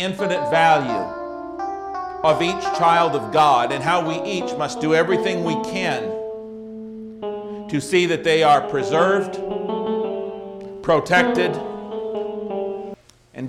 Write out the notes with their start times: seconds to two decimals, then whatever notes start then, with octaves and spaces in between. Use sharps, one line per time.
0.19 D4
0.36 D4
0.54 D4
0.72 E4
0.89 F4
1.59 G4
1.94 F#4
2.30 F4
2.48 F4
2.65 G4
2.74 D#4
2.83 E4
2.96 E4
3.00 F4
3.35 E4
3.70 D#4
4.06 C#4
4.41 B3
4.76 A#3
5.11 A3
5.46 A3
7.22 G#3
8.63 G#3
8.80 G3
8.94 G3
8.99 F#3
9.16 F#3
9.33 G3
9.51 G#3
9.69 A3
9.86 A3
10.04 G3
11.17 B3
11.27 A#3
11.35 A3
11.45 G#3
11.91 A3
12.15 G#3
12.50 G3